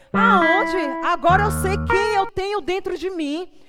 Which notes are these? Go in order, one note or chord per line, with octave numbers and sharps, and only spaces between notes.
G3
E4
D#2
A#4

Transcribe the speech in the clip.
Aonde? Agora eu sei quem eu tenho dentro de mim.